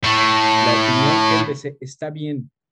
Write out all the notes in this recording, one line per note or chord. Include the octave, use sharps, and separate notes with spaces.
A2 A3